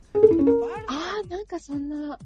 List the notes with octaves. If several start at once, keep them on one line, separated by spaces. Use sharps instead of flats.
G#4
A4
E4
C#4
A#4